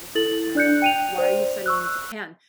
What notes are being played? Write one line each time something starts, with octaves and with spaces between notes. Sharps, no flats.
E4 A4 A6 F#7
D4 D5 F#6 G6 C#7
G5 D#7 F7
C5 D5
C#6 E6 F#6